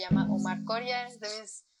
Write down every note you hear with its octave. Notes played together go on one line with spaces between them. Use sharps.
E3 G#3 A#3 C4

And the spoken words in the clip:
llama Omar Coria, es de mis